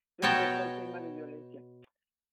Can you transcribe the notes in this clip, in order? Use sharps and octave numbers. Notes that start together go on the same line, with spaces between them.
B2 B3 C#5 G5 A5 A#5